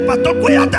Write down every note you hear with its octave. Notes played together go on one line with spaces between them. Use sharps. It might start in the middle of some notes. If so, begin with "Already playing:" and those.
Already playing: C#4 B4
C#4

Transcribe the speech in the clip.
pastor, cuídate